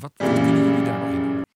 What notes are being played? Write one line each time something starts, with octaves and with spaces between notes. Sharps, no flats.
F#2 A#2 C#3 E3 G3